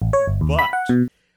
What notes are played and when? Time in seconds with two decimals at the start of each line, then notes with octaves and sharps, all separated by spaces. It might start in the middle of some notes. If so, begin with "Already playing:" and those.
0.02 A1
0.13 C#5
0.27 G1
0.41 D#2
0.59 B5
0.73 F#5
0.89 B2